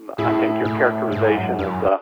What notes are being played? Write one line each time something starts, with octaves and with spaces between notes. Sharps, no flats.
A2 E4 G#4
A2
G#2
F#2
F#2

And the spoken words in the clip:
I think your characterization of the